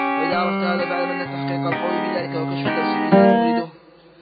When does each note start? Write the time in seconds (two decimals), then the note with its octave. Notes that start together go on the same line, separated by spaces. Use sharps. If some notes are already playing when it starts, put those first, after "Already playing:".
Already playing: C#4 G4
0.32 G3
0.79 C#4 G4
1.25 C#3
1.72 G#3 B3 D#4 G4
2.19 C#3
2.65 G#3 B3 D#4 G4
3.12 G3 A#3